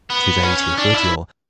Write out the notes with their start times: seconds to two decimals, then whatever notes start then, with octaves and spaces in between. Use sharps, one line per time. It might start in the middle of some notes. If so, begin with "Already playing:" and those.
0.10 B3
0.43 C#4
0.78 D4
0.94 E4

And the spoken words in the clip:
聚在一起喝酒，